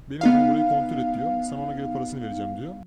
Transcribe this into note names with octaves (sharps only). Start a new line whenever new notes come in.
B3 D#4 F5